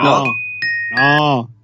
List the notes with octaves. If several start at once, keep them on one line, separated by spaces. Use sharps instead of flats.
D#7
A#6
G#6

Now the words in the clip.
No. No.